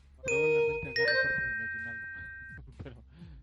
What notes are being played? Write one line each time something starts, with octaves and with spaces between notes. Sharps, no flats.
C5
A#4 D#7
A#4 A#6
D5
G6
C5